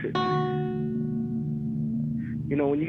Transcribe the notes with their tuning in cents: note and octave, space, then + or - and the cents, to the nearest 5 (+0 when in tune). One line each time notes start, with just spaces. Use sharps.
F#4 -10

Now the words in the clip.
it. You know, when you